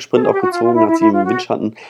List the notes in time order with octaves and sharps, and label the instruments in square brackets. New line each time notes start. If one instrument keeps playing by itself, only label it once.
[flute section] A4
G#4
G4
F#4
F4
F4
E4
E4
E4
F4
F#4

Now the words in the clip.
Sprint auch gezogen, hat sich im Windschatten